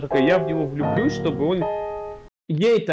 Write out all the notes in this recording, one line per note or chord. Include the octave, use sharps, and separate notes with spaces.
F#4 G4 C5 E5 G#5
G#1 A2 A#3 D#5 F5 A5
D1 A#3 A#6
G#4 D#5 A5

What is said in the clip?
такая, я в него влюблюсь, чтобы он... Ей-то